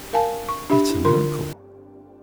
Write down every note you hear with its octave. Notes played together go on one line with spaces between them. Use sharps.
A#4 F5 G#5 A5
C#6
D4 G4 E5 B5
E4
D3 F4 A#4 C6